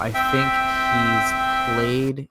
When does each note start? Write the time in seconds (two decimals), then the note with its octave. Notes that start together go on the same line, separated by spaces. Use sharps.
0.14 C4 E5 G5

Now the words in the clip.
I think he's played.